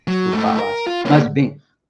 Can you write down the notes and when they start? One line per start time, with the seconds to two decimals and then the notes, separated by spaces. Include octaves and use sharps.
0.08 F#3
0.32 G#2 A3
0.59 A#4
0.87 F4
1.05 A#3 C#4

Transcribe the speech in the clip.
do palácio. Mas, bem,